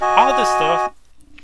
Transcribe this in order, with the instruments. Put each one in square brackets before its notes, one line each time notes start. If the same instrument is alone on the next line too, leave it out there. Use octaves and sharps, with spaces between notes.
[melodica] F#4 D#5 G#5